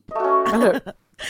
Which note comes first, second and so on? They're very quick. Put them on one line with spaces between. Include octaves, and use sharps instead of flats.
D#5 A3 F#4 C#4